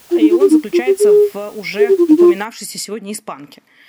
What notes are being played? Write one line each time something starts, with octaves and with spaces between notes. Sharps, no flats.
F4
D#4
F4
G4
D#4
F4
G4
G#4
G#4
G4
F4
D#4
F4